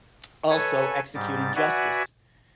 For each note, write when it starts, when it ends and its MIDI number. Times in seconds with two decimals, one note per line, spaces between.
0.50 1.00 69
0.50 1.00 71
0.50 1.00 73
0.50 1.00 80
1.15 1.53 44
1.15 1.53 55
1.15 1.53 93
1.56 2.03 66
1.56 2.03 71
1.56 2.03 74
1.56 2.03 76
1.56 2.03 78
1.56 2.03 80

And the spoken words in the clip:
also executing justice.